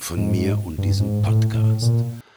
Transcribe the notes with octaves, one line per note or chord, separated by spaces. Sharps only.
G#2
G#2
G2
G#2
A2
A2
A#2